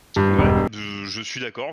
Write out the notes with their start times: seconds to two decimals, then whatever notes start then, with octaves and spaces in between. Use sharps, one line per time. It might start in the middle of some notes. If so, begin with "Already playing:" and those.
0.16 G2
0.38 E1